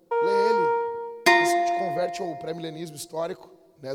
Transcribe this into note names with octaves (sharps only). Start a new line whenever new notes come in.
A#4
F4 A#5